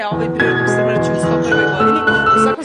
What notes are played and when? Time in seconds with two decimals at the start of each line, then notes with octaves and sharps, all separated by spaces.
0.11 E2
0.40 B2 G#6
0.67 G#3
0.96 E2
1.23 E2
1.51 D3 F#6
1.80 A3 E6
2.07 C#2 F#6
2.26 E6
2.36 A3